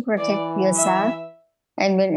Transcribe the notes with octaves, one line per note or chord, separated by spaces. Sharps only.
E3 D5
E5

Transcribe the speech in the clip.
protect yourself?" And when